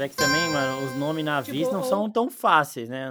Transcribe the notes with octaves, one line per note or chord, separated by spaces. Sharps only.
C5 G5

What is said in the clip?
É, mas é que também, mano, os nomes navios tipo, não ou... são tão fáceis, né?